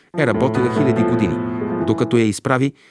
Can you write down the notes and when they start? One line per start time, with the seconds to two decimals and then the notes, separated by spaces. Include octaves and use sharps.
0.14 F3
0.34 A2 A3
0.55 B2 B3
0.76 A2 A3
0.96 F3
1.61 G#3
1.70 F3
1.79 E3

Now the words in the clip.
е работила хиляди години, докато я изправи